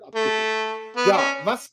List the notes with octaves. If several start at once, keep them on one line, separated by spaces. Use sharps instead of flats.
A3
B3
D4
C#4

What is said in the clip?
abgedeckt. Ja, was